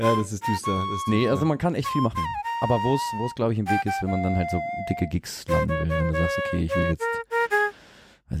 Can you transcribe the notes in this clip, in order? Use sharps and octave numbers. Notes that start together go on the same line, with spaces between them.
C6
A#5
C#6
C#6
C6
C6
A#5
G#5
A#5
G5
G5
F5
C5
C#5
C#5
C5
C#5
C#5
A#4
A#4
G#4